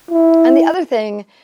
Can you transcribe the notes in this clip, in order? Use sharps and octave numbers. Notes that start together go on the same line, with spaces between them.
E4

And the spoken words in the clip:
And the other thing